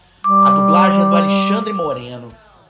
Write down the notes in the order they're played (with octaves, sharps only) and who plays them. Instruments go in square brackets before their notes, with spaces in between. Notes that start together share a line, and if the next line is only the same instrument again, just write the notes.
[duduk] G3 [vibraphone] D6